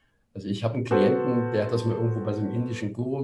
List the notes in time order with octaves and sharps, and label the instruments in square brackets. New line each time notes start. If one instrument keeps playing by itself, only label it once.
[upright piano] B3 F#4 A4 C5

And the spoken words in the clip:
also ich habe einen Klienten, der hat das mal irgendwo bei so einem indischen Guru